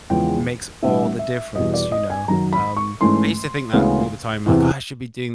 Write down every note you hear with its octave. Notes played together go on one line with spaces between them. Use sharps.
E2 C#3 F3 G#3 B3 G5
A2 E3 G3 B3 D4 E5
E5
E2 B2 G3 D#5
D5
D#5
G#5
F#2 D#3 F#3 A#5
B5
C#6
G#2 E3 A3 C#4 C6
D2 C#3 E3 G#3 B3
E2 C3 E3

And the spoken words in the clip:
makes all the difference. You know. Um, I used to think that all the time, like oh, I should be doing